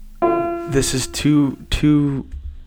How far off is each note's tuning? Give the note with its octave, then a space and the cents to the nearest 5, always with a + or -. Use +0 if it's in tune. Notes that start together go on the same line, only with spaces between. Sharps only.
F4 -40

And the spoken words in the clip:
this is two two